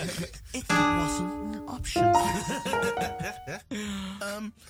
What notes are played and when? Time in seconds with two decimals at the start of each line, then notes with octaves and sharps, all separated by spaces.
0.69 D4 G#4
1.96 F4
2.15 A#5
2.73 A#4
2.97 F#5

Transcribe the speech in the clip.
It wasn't an option. Ehm,